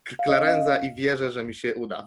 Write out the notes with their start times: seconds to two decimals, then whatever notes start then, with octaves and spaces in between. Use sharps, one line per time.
0.19 F5
0.29 C#4 D#5
0.46 F5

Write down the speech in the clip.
Klarenza i wierzę, że mi się uda.